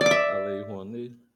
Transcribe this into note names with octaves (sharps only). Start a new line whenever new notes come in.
D5
D6
E5